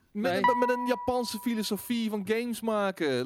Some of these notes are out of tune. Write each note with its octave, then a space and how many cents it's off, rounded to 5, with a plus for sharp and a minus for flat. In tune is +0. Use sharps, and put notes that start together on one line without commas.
B5 -20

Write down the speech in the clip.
Met, Nee. een, met een Japanse filosofie van games maken.